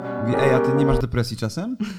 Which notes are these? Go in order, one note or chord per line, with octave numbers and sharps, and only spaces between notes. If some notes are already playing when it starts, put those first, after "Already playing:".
Already playing: B2 G3 C#4
G#4
B2 G#3 C#4 G4 A#4
B2 A#3 C#4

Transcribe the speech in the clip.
Mówi, ej, a ty nie masz depresji czasem?